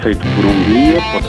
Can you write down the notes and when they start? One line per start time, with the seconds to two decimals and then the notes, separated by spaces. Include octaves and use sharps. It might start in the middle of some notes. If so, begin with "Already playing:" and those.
0.24 C3 G3
0.41 F2 A3
0.71 F#4 F5
0.96 E5 A5